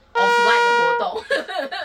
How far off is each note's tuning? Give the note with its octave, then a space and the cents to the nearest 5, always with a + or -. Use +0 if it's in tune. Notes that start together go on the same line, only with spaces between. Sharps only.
A#4 +35